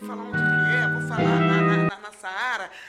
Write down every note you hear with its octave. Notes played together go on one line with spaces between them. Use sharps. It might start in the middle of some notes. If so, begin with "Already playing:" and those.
Already playing: G#3 B3 D#4
G2 D#3 G3 A#3 F#5
E3 G3 B3 D#4 G4 F5
E5
D#5